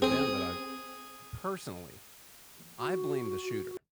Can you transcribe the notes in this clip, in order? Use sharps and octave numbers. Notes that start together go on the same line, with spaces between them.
C4 G#4
F#4